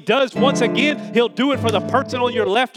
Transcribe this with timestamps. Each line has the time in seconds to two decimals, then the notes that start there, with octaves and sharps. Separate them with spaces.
0.35 D3 F3 G#3 D4 F4 E5
1.53 G#2 E3 A3 D4 D5
2.12 B4
2.27 B4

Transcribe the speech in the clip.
does once again, He'll do it for the person on your left